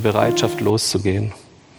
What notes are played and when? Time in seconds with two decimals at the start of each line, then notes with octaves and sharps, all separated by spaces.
0.22 D#3 F4